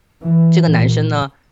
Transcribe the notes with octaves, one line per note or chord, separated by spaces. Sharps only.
E3
A#2